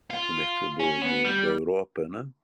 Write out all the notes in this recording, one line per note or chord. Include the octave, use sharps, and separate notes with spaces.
F4
C#4
B3
G3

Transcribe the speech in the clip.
do mercado do, da Europa, né?